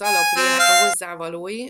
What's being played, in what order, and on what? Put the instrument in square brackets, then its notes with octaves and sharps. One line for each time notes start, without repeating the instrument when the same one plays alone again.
[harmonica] G#5
C4
F5